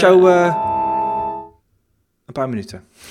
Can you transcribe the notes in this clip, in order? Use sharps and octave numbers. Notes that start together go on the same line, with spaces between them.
C2 G#3 E4 G#4 A5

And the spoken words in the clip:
jou eh, een paar minuten.